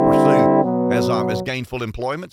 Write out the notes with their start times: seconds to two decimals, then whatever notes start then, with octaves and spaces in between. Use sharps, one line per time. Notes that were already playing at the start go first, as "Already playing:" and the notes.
Already playing: D3 G3 C4 E4
0.62 B2 F#3 B3